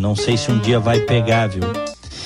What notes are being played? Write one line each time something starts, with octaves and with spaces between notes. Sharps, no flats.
G#4
D3
G#3
F2
G#4
A#2
C#5
A#3
D4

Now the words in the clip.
Não sei se um dia vai pegar, viu?